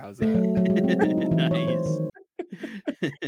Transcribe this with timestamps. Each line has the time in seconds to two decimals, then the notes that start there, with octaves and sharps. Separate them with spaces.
0.22 A3
0.35 F#3
0.57 F#3
0.70 G#3
0.84 C4
1.02 D#4
1.17 E4
1.31 E3
1.51 C#5
1.68 C5
1.86 D#3